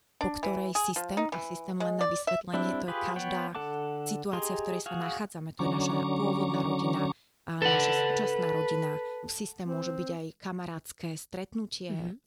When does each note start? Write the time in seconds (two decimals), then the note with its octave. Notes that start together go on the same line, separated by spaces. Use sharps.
0.21 D4
0.43 E3
0.75 G#4
0.96 F3
1.17 D#4
1.32 E3
1.80 G#3
2.01 D5
2.27 E5
2.53 G3 C4 D4 E4
2.88 F4 G4 G#4 B4
3.16 B3 C#5 F#5 G5
3.55 D3 A4 F#5 A5 D6
4.33 G4 G#4 D#5 A#5 C6
4.86 F#4 G#4 F5
5.59 D3 F#3 C#4 A#5 C#6 D6
7.62 A4 B4 F#5
9.65 C4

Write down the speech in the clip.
po ktorej systém a systém len na vysvetlenie, to je každá situácia, v ktorej sa nachádzame, to je naša pôvodná rodina, a naša súčasná rodina. Systém môže byť aj kamarátske stretnutie, mm-hmm.